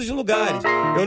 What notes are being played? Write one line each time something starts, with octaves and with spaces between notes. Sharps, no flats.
A3 F4 D#5
G3
A#2 G#4 E5 A#5 C6 A#6 C7
D#3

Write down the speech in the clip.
os lugares. Eu